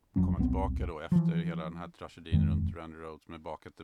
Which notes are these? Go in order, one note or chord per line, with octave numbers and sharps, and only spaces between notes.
F1 F2 F#3 C#4
D#1 B1 B3 C4
E3 F3
D#1 F2 D#3 G#3